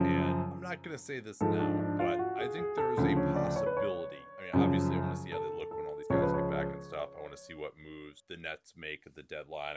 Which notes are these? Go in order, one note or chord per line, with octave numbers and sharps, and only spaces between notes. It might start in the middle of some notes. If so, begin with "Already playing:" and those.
Already playing: F#2 C#3 F3
G#2 F3 A4
D4
D4
F4
F#4
G#4
G#4
A4
D2 C#3 F3
C#5
D5
C#5
B4
C#5
F#2 C#3 F3
A4
A4
C#2 C#3 F3 C#5
B4
C#5